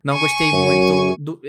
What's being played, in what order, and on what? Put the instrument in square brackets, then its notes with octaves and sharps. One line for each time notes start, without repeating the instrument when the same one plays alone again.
[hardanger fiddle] G#5 C#6
[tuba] F#2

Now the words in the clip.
Não gostei muito do.